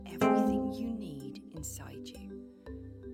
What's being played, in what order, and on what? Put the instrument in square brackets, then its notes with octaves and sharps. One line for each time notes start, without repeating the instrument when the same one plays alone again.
[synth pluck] G#3 A3 [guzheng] C4